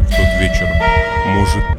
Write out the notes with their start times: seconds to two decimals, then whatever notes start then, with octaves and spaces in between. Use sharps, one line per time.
0.12 E5
0.80 A#4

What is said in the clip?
в тот вечер? Может